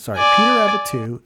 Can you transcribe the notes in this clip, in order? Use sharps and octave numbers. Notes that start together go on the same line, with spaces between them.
D5 G#5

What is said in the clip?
Sorry, Peter Rabbit two.